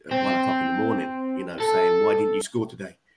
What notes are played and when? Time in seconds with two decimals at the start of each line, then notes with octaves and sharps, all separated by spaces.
0.11 C4
1.60 A4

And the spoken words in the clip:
one o'clock in the morning. You know, saying why didn't you score today?